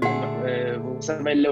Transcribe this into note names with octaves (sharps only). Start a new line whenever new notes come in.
A#2 D3 A3 F#4 G#4 F#5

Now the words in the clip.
vai, eh, você vai ler